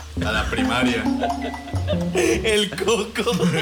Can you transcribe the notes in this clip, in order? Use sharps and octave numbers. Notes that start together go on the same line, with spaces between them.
F2
B1
C4
B3
C#4
F5
B6
F#2
F3
F#4
C#2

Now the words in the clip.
a la primaria. El coco.